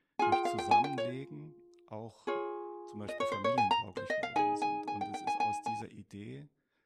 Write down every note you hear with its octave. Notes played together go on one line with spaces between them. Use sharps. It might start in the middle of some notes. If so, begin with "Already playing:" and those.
F4 G#4 G#5
G5
F5
G5
G#5
G5
C#5
F4 G#4 C#5
D#5
C#5
C5
C#5
G#5
A#5
C5
D#5
F5
D#4 G#4 G#5
G#5
G#5
G5
G5
G#5
G#5
G#5